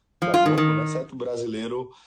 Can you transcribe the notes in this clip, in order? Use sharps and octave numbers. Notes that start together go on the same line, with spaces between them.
F3
F4
D#3
D#3